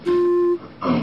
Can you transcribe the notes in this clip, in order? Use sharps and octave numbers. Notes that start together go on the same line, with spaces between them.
F4